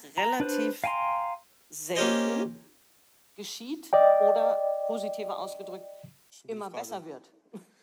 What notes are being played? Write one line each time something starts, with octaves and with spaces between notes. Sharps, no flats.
A#5
D4 B4 C5
F5 G5 G#5 A#5 C6
A#3 C#4 G4 C5 D#5 G#5
D5 D#5 G5